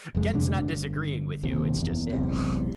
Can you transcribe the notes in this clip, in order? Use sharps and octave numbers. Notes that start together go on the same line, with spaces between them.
F1 F2 G#3
D2 C3 D4
G1
A#1 D#2 C3
F#1 E2
E1 B1 E2 C3